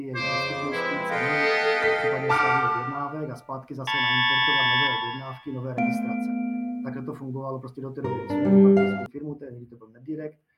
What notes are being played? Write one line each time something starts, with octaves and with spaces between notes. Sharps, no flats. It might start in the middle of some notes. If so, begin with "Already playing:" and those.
F2 C#3 C5 D6
F3 G#3 C4 E4 B4
B3 A4 D#5 F5 G5
B6
G4 F#5 A5 D6 F6
A5 B5 C#6 F6 G#6 A6
A3 B3 F5 D7
A#4
D4
G3
F5